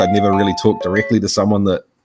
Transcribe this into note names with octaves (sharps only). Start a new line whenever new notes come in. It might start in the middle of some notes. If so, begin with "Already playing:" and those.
F5
A5
C#5
B6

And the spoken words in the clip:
I'd never really talked directly to someone that